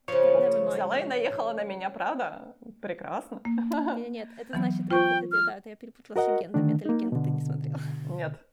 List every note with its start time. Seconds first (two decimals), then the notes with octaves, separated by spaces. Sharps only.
0.08 C#3 F3 C#5
3.45 A#3
4.53 E3 F#3 B3
4.91 F4 C5 G5 C#6
5.32 F6
6.16 F#4 A#4 D#5 F#5
6.54 D3 D#3 A3 D4
6.85 A#3 D#4
7.12 B2 D3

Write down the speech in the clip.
Вот взяла и наехала на меня, правда? Прекрасно. Нет, нет, это значит, это, это, да, это я перепутала с легендами. Это легенды ты не смотрела. Нет,